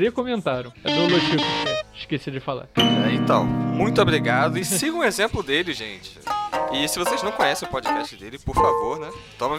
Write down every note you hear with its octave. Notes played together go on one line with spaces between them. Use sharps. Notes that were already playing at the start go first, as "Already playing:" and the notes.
D4
D3 D#4
D4 A#4
D#5
B2 D#3 G3 A#3 F#7
G#4 A#4
D#3 F3 F#3
A3 A#3 C5 C#5
G4 C#5 F#5 A5
F4
D4 G#4 A4
A#4 A5 C6